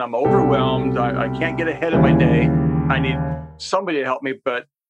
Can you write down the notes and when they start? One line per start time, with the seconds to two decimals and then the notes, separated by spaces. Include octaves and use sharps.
0.25 C2 B2 G3 G4 A4
1.92 D#2 C#3 E3 G3